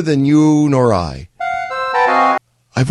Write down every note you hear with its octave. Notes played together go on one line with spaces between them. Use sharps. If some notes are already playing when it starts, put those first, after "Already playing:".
F5 F#5
C5 E6
B4 F#5 G5 A5 A#5
C4 F#4 D#5 F5 G#5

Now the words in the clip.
than you nor I. I've